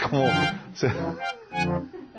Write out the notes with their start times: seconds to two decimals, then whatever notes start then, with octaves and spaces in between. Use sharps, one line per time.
0.19 F#2 D3 F3 F5 G5
0.86 F2 C#3 E3
1.19 F5 G5
1.52 F2 D3 F3 F#5 G#5